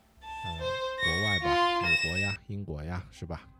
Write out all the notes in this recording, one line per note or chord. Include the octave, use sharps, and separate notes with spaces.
A5
C5
C#6 A#6
F4 C6
A#6 E7